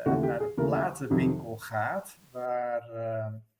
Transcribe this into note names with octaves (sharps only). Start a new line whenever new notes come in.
D#2 C#3 E3 A3 F#4
G4
G#4
D#2 C#3 E3 A3 A#4
E5
F2 C3 D#3 F#3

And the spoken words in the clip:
naar de platenwinkel gaat waar,